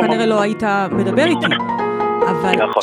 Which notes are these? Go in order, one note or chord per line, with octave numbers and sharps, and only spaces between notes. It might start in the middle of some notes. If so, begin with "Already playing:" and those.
Already playing: D#3 F#3 A#3 F4 F#4 F5
A#2 F#3 A#3
B5
A#5
G#4 G#5
G#4 G#5
A#4 A#5
G#4 G#5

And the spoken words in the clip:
כנראה לא היית מדבר איתי. אבל נכון.